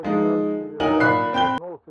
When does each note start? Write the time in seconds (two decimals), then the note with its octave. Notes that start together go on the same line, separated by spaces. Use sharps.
0.03 F3 G#3 D#4
0.80 F#3 D#4 A#4 G#5 F#7
1.00 A#2 B5 F#6 C7
1.33 C4 G5 B5 G6 G7